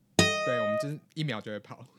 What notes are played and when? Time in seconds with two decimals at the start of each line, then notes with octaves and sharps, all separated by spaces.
0.19 D#5